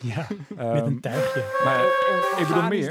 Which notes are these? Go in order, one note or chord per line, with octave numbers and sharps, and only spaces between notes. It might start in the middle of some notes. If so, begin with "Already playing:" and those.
C5
C#5
G4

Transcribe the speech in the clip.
Ja, met Ehm, een tuigje. maar, om, om bedoel meer.